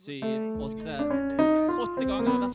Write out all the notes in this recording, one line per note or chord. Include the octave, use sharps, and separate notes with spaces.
A3
D4
C#4
D#4
F4
C4
A#3
B3